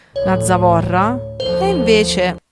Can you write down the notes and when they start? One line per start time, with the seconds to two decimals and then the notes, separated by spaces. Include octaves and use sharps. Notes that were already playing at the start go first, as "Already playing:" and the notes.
0.16 D2 A2 C#5
1.40 D#2 D3 F3 C5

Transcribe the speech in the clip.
una zavorra e invece